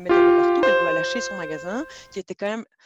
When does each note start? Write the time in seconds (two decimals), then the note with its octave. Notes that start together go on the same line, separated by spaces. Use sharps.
0.09 F4 G4
0.63 C5